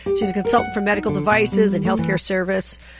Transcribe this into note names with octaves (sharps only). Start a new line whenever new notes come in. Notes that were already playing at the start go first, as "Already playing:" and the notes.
G4
F#5
A#4
F#5
D#4
D3
B2
G3
A3
E3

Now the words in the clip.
She's a consultant for medical devices and healthcare service